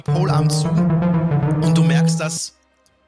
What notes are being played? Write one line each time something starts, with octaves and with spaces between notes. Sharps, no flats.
D3
D#3
D3
D#3
E3
F3
E3
F3
E3
D3
D3
D#3
E3